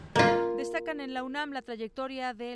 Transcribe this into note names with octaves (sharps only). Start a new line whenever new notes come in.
A#3 F4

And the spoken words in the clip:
Destacan en la UNAM la trayectoria de